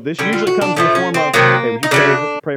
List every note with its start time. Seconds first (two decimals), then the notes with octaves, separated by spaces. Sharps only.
0.19 D3 G3 C#4
0.33 F4
0.47 F#4
0.61 D4
0.76 A2 F3 A3 C#4
0.95 C#4
1.14 C4
1.34 C3 D#3 F#3 A#3
1.83 D#4
1.91 C#3 F#3 A3 D4